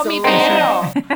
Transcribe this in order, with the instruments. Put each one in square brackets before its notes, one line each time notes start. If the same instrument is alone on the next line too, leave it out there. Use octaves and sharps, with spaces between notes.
[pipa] C4 D#4 [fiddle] D4 F#5 [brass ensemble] A#5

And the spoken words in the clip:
con mi perro.